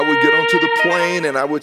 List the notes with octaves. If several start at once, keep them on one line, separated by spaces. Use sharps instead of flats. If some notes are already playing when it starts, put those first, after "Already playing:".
Already playing: A#4
D#5
C5
A#4